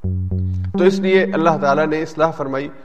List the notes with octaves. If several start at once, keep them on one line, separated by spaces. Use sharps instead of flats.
F#2
F#2
G3